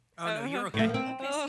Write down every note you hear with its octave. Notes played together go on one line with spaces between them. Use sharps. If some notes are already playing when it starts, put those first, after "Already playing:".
A2
A3
F3
A#3
C4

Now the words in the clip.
Oh no, you're okay. Okay, Oh.